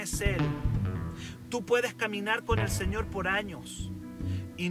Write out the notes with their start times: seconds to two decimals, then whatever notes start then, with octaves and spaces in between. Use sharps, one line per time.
0.13 D3
0.26 C3
0.39 D3
0.65 A2
0.74 G2
0.85 F#2
0.95 E2
2.51 G2
2.57 A2
2.71 G2
2.85 E2
2.98 E2
3.79 F#2
4.20 F#2